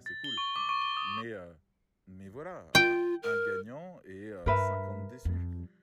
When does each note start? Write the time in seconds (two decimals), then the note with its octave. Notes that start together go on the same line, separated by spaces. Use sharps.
0.06 A6
0.24 G7
0.38 C#6
0.56 D6
0.69 C#6
0.82 G7
0.97 D#6
2.75 F4 G5
3.23 A#4
4.46 G2 A#4 B4 E5
5.25 F2